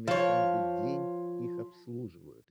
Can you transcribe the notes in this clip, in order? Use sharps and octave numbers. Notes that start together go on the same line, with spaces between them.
F3 C#5